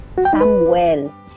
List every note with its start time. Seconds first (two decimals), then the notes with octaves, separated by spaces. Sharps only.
0.18 F#4
0.25 G5
0.33 D#4
0.41 B4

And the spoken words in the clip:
Samuel.